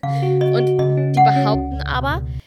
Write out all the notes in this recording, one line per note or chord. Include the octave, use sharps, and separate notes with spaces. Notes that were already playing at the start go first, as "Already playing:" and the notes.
C#3 F5
F#4
F#4 D#5
F#4
C#3 D#5
C#4
C#3 F#5
C#4
C#2
C#2
B2
C#2